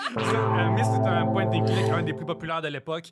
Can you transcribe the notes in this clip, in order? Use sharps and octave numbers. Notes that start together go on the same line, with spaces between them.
A2 C3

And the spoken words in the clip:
Ça, euh, Myst, c'est un point and click, un des plus populaires de l'époque.